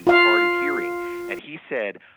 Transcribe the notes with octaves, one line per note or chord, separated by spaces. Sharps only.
F4 F5